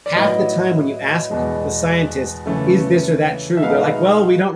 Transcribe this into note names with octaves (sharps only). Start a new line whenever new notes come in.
D5
A2 F#3 B3 E4 D#5
E2 B2 G#3
C#3 E3 A3 C#4
E5
B2 G#3 B3 D#4 F5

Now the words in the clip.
half the time when you ask the scientist, is this or that true? They're like, well, we don't